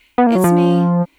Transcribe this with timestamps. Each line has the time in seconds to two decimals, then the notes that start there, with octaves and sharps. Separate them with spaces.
0.18 B3
0.27 A#3
0.35 F#3
0.44 F3